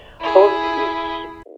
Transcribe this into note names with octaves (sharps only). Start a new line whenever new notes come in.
E4 G#4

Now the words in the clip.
Und ich,